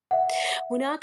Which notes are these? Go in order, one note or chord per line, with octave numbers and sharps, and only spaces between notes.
E5 F#5